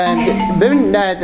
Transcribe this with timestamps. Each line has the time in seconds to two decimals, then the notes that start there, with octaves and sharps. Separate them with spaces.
0.06 A#3 C6
0.18 A#5
0.28 G3 A#5
0.40 A5
0.51 G3
0.72 D4